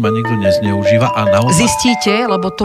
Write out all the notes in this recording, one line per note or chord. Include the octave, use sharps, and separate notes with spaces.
A4
E4
D5
E4
D5
B5
D5
B5
A5
F#5
A4
A4